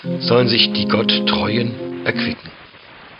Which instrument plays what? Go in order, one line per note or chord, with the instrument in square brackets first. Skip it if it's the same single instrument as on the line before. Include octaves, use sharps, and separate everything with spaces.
[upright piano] C3 [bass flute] F3
[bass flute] F3
[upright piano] F3 C4 [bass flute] G3
[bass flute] G#3
[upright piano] C3
F3 C4
C3
F3 C4
[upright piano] C3 [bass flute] A#3